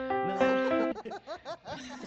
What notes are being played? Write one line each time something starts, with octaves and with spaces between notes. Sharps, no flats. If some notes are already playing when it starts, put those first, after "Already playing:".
Already playing: C4
G4
C4
E4